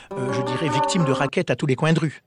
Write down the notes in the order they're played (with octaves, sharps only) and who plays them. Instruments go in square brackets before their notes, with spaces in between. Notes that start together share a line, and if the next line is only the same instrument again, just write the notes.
[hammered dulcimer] G3
C#4
D4
C#4 D4
C4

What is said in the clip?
euh, je dirais, victime de raquettes à tous les coins de rue.